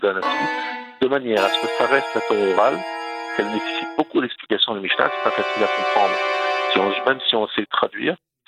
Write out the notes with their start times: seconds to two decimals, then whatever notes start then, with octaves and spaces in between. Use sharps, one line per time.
0.22 B3 C4 D#4 C#5 A5
1.36 E4 A#4 F5 G#5 G#6 D7
4.91 E4 F#4 G4 C5 D5 F#5